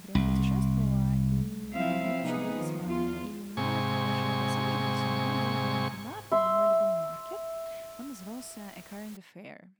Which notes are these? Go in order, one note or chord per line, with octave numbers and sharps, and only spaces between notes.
C2
F3 F#3 C4 E4 E5 F5
C3 B3 D#4 G#4 B4
D#3 F3
E2 F4
G#2 C3 G#5 C#6
E5 C6